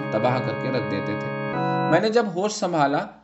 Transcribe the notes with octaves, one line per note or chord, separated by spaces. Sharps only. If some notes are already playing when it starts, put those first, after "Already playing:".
Already playing: C#3 G#3 D#4 G#4 C#5
C#3 F#3 B3 E4 B4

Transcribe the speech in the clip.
تباہ کر کے رکھ دیتے تھے۔ میں نے جب ہوش سنبھالا،